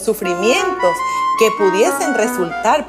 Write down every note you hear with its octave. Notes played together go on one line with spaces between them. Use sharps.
F4
F#4
B5
C6
C#6
D#4
C#4
F#5
B3
F5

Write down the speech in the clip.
sufrimientos que pudiesen resultar